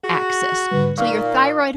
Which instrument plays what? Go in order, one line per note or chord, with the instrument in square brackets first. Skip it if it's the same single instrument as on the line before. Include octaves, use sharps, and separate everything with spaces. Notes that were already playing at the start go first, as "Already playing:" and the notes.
[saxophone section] F#4 [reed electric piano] G#4
[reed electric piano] G#2 D3 G3 [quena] B4
[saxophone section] A#2 [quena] D#4 [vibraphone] D5 F5 [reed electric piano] C#6 F6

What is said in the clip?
axis. So your thyroid